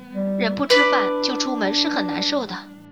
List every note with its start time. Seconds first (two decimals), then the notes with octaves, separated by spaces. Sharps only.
0.15 G3
0.70 D4 B4 D5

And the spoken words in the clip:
人不吃饭就出门是很难受的